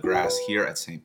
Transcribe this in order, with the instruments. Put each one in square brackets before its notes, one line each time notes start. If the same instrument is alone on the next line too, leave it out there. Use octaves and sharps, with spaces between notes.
[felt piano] F#4
G5
B4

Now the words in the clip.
grass here at St.